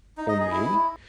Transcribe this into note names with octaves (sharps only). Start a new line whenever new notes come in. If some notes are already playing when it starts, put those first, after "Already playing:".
D#4
D#5
G#4
E4